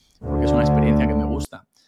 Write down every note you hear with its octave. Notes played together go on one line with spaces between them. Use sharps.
D2 D3